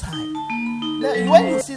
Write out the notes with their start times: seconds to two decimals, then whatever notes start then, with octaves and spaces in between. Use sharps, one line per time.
0.13 D#4
0.35 A5
0.50 A#3
0.66 B5
0.82 D#4
1.01 A4
1.15 F#3
1.27 C#4
1.42 C5